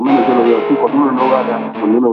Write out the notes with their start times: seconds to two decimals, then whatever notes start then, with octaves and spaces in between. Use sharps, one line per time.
0.06 D3 F3 G#3 C4 G#4 F#5
0.46 E2 G#4 A#4
0.87 B2 D3 D#3
1.17 A2 D#3 A3 C#5 G5 B5
1.75 A#2 A3